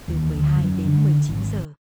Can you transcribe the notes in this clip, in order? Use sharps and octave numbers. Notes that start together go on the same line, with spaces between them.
D#2
D2
F#2
D3
G#1